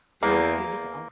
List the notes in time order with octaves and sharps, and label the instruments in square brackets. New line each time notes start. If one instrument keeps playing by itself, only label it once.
[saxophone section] E2 [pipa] A#3